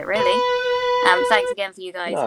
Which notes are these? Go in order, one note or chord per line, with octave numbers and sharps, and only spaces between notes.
B4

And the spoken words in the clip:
it. Really. Um, thanks again for you guys No.